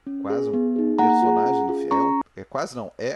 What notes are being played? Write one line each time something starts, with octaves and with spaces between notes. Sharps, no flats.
C#4
G#4
B3
D#4 G#4
A#3 F#5 A#5
F4 G#4
C#4
F4 G#4
C#4 A#5 C#6